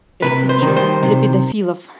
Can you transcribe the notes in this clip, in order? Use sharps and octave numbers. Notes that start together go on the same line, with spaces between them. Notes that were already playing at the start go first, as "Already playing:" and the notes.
C3 B4
C5
D#3
G3
C5
C3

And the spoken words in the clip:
рецидив для педофилов